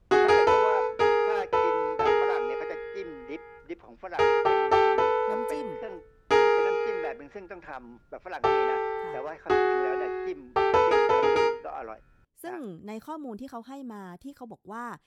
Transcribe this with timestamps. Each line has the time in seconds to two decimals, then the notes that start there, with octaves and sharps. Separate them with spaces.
0.11 F#4 G#4
0.28 G#4 A#4
0.47 A4 B4
0.99 G#4 A#4
1.53 A4 B4
1.99 A4
2.05 G#4 A#4
4.19 G#4 A#4
4.45 G4 A4
4.71 G4 A4
4.98 A4 B4
6.31 G#4 A#4
8.44 G4 A4
9.50 F#4 G#4
10.56 G4 A4
10.74 A4 B4
10.91 G#4 A#4
11.09 A4 B4
11.23 G#4 A#4
11.36 G#4 A#4